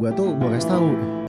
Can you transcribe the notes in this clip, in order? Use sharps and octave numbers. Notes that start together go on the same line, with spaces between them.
A2 G4
A2
A#1 F4
E3
A2 E4
A2